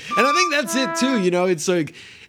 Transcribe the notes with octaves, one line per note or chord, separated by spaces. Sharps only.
D6
E4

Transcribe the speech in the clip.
And I think that's it too. You know, it's like